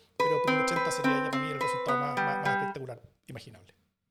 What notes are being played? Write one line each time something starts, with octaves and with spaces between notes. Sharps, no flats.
B4
C4
B4
C4
C4
B4
B3
G3
G3